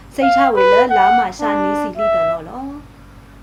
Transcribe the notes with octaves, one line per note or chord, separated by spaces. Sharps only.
F5
B4
F#5
D4
E5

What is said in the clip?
စိတ်ထဝေလလာမရှာနီးစီလိတန်တော့လော